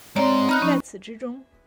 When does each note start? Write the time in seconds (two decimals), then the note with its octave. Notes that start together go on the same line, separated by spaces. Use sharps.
0.16 G#2 C4 C#5 D5 A#5 C6
0.49 D#4 B5 F6 F#6
0.62 F3 C#4